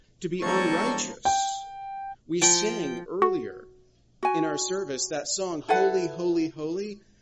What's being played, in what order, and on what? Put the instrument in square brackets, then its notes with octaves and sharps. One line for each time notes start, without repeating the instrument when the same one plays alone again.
[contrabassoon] E1 [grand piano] F3 [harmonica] G3 A4 C#6 [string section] C#5 A#5
[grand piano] G5
[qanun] F3 [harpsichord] G5
[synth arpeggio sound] F#4
[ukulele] F#4 G#5
E4 A4 B4 F#5